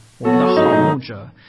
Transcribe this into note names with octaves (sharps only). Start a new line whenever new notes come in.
F#3 B3 F#4 A4 C#5
G#2 F#3 A3 C#4 D#4 G#4
D#4